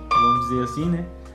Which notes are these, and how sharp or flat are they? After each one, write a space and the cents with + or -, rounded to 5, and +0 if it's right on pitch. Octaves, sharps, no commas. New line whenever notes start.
D6 +20